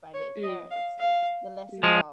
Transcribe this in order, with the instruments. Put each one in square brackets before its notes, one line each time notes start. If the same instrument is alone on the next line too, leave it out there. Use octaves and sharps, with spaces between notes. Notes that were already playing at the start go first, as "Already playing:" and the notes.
[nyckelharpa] C#5
D#5
F5
F5
[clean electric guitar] F3 G#3